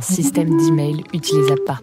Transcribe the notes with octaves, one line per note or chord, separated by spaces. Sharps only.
F#3
C#4
D4
E4
G4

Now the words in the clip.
système d'email utilisable par